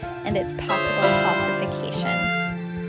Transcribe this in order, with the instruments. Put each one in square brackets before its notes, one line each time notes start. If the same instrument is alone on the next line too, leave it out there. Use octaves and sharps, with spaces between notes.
[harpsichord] G#4 C#5 E5 [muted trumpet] C5
[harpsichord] F3 G3 E4
[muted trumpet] F5